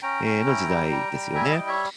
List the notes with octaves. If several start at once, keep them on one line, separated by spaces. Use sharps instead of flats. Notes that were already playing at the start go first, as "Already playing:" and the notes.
C#4 G5 A#5
C#4
E4
G3
G3
G3
E4 E5 G#5
D#5 G5
G3
C#5 E5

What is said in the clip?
えー、の時代ですよね。